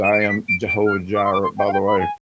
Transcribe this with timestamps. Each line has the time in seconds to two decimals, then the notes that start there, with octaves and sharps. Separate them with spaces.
0.04 D#7
0.12 D7
0.21 C7
0.29 B6
0.49 D7
0.68 D7
0.87 F6
1.15 D6
1.24 C6
1.33 D6
1.43 C6
1.58 G5
1.67 F5
1.73 G5
1.87 B5
1.99 G#5